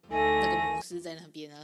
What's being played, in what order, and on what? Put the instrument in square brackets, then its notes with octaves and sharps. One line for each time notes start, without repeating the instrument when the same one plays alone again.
[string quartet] D2 A3 A#6 [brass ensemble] D#4 A4 [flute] G#5